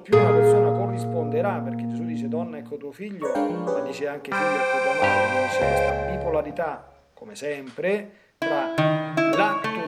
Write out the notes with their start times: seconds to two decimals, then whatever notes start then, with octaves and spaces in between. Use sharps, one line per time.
0.13 A#2 G#4
3.22 B4 C#5 D5 A#5 C#6
3.35 G#3 D4 A#4 D5 F5 G5
3.50 F3
3.67 C#4 G4 G#4 B4 C#5
4.32 G3 C5 G5
5.02 G2 G4
5.62 C#2
8.42 E4
8.78 D#3
9.17 E4
9.33 C#5
9.64 A3